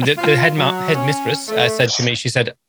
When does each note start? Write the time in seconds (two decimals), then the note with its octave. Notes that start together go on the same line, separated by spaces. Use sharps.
0.18 F4
0.58 F#3
0.95 C#4
1.47 A3